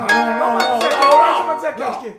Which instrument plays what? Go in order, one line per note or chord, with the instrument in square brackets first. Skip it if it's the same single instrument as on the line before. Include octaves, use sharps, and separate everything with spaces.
[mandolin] A#3 D#4 F#4 G#5
F#5
C#5
A#3 F#4 C#5
C#6
A#5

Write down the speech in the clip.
Não, não, não, Vamos não, dizer não, deixa eu dizer aqui, não. aqui.